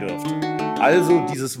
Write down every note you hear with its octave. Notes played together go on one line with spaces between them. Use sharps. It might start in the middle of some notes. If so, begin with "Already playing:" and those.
Already playing: D3
D4
D#3
F#4
A3
D4
D4
F#3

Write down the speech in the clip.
dürfte. Also dieses